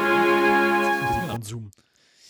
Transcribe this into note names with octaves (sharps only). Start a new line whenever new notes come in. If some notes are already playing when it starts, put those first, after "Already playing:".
Already playing: G#3 C#4 F4 G#5